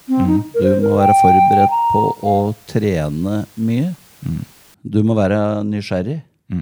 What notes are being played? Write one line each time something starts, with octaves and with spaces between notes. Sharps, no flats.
C4
D#4
A#4
C5
A#4
G5
A#5
F5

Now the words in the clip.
Du må være forberedt på å trene mye. Du må være nysgjerrig.